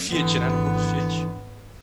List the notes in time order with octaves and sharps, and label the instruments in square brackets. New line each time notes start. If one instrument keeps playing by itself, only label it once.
[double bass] G#1 B3 [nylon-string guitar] D3 E3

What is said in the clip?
Fiat, né? No mundo Fiat.